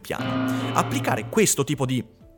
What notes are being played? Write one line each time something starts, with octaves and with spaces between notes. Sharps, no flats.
A#2 C4
C#4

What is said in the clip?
piano. Applicare questo tipo di